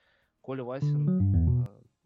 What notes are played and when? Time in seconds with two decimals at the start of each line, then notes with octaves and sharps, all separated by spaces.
0.82 D3
1.08 F#3
1.20 G2
1.34 E2
1.47 B2